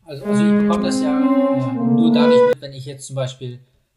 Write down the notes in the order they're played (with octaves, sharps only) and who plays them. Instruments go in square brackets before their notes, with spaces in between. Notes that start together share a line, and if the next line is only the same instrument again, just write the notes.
[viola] G#3
C4
[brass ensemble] C#4
D3 A3 A#3
[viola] B4